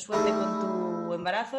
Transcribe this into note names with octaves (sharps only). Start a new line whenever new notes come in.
G3 A3 D#4 E4 G#4 A4